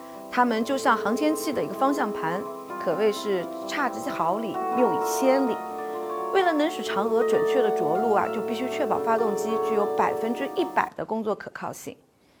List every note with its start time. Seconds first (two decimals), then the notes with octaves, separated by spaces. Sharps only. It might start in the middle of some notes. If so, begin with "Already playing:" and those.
Already playing: E3 C4
0.14 G3
0.37 C4
0.60 A2
0.84 G#3
1.06 C4
1.29 E3
1.53 E3
1.76 G#3
1.99 C4
2.23 E3
2.45 E3
2.68 G3 F4
2.92 C4
3.16 E4
3.38 E3
3.62 G3
3.85 C4
4.08 E4
4.32 E3
4.54 A3 F#4
4.72 B4
4.77 D4 A#4
5.00 F4 E5
5.24 F#3 D#5
5.47 A3 D#5
5.71 D4
5.78 D5
5.94 F4
6.03 D5
6.09 C#5
6.17 F#3
6.40 F#3
6.64 A3
6.87 A2
7.10 A2
7.21 D#5
7.32 F#3 D5
7.56 A3
7.64 F#5
7.79 A2
7.95 F5
8.02 A2
8.25 F#3 E5
8.48 A3
8.71 D4
8.95 C#3
9.18 F#3 D5
9.41 A3
9.48 C#5
9.64 D4
9.79 D5
9.87 C#3
10.10 A#3
10.34 D#4
10.57 F#3